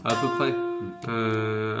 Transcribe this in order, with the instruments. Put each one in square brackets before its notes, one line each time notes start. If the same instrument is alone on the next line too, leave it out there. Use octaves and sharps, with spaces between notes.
[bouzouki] F4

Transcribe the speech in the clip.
À peu près. Mhm.